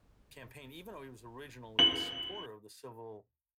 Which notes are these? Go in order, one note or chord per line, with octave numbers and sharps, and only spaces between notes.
F#7